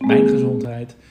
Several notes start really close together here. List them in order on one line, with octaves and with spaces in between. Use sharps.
C4 G#3 A#3 G#4